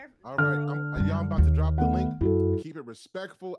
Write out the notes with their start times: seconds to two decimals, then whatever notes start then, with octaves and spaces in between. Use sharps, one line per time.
0.38 D3 F6
0.96 F#2 G3
1.38 D#2
1.78 A3 B3 F#5
2.21 F#2 E4 F#4 A4